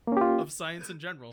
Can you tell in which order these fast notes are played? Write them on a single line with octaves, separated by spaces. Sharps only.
A#3 C#4 G4 F4